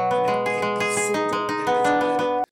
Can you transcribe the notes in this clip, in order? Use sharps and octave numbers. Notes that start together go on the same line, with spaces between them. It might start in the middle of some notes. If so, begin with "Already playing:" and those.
Already playing: B2 F#3
B3
G#3
G#4
G#3
G#4
G#4
D#4
G#3
D#4
B3
D4
B3
B3